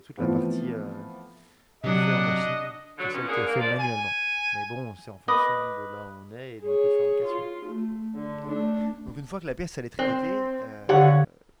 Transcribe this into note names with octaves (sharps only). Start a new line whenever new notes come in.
E3 F3 A3 B3 C4
C3 F#3 D4 D#5 F#5
D3 F#3
F2 B3 C#4
D3 A#3 D4 G#4
A#3
F3 D5
G#5
B4 D#5 D6 D#6
G#4 C#5
F4
A3
D3
A3 D4
C4 C5
D3 G4 C5 C#5 F5 F#5